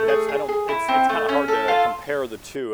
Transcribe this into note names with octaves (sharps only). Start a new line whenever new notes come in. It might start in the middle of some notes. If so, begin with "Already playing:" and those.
Already playing: A3
G#4
G#4
G#4
E4
C4
A3
C#4
A4
F4